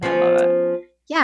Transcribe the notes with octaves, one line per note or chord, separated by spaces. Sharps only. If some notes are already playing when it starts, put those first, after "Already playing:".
F3 B3 C#4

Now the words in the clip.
I love it. Yeah.